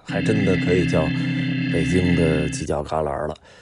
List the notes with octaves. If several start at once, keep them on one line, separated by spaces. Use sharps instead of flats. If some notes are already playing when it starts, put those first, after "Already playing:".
C3 E3 F3 C4 D4